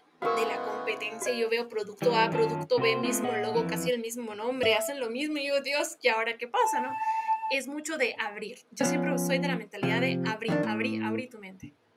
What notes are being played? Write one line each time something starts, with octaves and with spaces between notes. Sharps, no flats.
C#3 G#3 B3 E4 F#4 A#4 F5 C#6
F#4 D5
E3 G3
F#2 D#3 C#4 F4 A5
C3 F#4 C5
G#3 A3 B3 C4 F4
A#2 G#4 D#5 F#5
F2 E3
E5
A5
F3 B3 C#4
C3 F3
F2 D#3 D4
A2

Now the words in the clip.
de la competencia, yo veo producto A, producto B, mismo logo, casi el mismo nombre, hacen lo mismo y digo, Dios, ¿y ahora qué pasa, no? Es mucho de abrir. Yo siempre soy de la mentalidad de abrir, abrir, abrir tu mente.